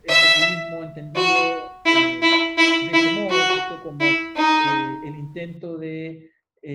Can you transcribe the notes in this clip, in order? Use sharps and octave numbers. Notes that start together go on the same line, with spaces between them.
E5
F#4
E4
E4
E4
E4
F#4
E4
D#4